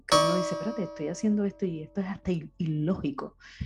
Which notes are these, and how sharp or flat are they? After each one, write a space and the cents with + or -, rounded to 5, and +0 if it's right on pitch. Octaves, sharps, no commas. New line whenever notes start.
D#4 +45 D5 +0 C#6 +0